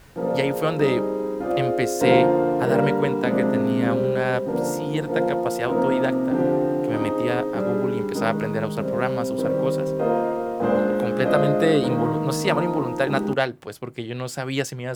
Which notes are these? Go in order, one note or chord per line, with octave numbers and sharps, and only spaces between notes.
F3 A#3 F4 G#4 D5
G3 C4 D#4 G#4
C4 F4 G#4 D5
D3 F3 A#3 F4 C5
D3 G3 A#3
C3 F3 G#3 D4
G3 C4 G4
D3 F3 A#3 D4
F3 A#3 F4
C3 F3 A#3 D#4 A#4
D3 F3 C4 G4
C4 D#4 G#4
G3 D4 G#4
D#3 G#3 D#4
C3 G3 C4
D#3 G3 C4 G4
A#3 F4 C5 D#5
A#2 G#3 D4 G#4 C5
G#3 D4 F4 C5 D#5
D#3 A#3 D#4
F3 A#3 D#4
G#3 D#4 G4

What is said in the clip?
Y ahí fue donde empecé a darme cuenta que tenía una cierta capacidad autodidacta, que me metía a Google y empezaba a aprender a usar programas, a usar cosas, completamente, no sé si llamar involuntario, natural, pues, porque yo no sabía si me iba a